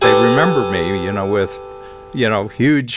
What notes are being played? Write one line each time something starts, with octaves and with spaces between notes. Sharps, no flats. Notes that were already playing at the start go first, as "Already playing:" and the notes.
G4 A4 B4 C5 G#5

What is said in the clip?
they remember me, you know, with you know, huge